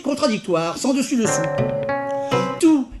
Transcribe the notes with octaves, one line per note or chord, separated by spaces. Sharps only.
D3 F#3 C4 C#5
B2 A3
C#4
D#3 F#3 C4 B4